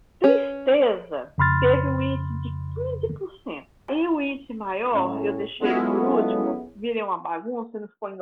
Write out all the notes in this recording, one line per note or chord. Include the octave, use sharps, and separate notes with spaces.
C#4
F2 C#3 B5 C6 F6 A6
A2 C#4
F#3 G#3 B3 C#4 E4 F4 A4